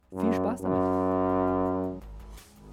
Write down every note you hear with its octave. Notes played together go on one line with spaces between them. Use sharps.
F#2
F#2